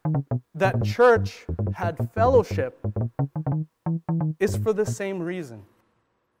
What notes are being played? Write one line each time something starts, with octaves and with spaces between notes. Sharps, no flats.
D#3
C#3
B2
B2
A#2
G#2
G2
E2
G#2
G2
G#2
A#2
G2
E2
G2
G2
G#2
G#2
A#2
C#3
D#3
C#3
D#3
E3
E3
D#3
G2
G#2
A#2